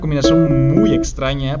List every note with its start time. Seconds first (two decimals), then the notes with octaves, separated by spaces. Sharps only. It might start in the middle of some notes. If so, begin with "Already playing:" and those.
0.24 E4 C#5
0.51 E4
0.76 E4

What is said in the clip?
combinación muy extraña,